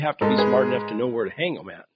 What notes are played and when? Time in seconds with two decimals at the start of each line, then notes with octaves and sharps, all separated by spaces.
0.21 G#2 G#3 A4
0.38 G#4 B4